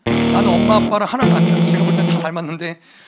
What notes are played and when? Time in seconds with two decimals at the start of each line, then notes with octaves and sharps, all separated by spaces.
0.07 D#2 A#2
1.22 E3 F3 A3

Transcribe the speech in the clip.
나는 엄마 아빠를 하나도 안 닮아. 제가 볼 때는 다 닮았는데